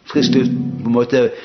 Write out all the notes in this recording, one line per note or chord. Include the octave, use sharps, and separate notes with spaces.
A2 C#3 F3 G3 A#3 B3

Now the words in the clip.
Frisk luft på en måte